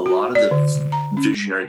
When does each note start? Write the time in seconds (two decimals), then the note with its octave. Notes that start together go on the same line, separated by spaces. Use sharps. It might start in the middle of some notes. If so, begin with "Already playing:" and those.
0.06 F#4
0.35 D5
0.51 D3
0.92 A#5
1.17 C#4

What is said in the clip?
lot of the visionary